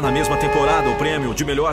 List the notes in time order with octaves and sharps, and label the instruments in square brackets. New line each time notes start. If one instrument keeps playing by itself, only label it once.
[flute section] G#4 D5 A5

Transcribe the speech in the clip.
na mesma temporada o prêmio de melhor